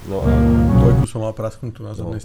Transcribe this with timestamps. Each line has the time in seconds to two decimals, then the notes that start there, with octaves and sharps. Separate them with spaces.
0.21 C#2 G2 A#2 D#3 F3 A#3
0.67 B1 C#3 F#3 C#4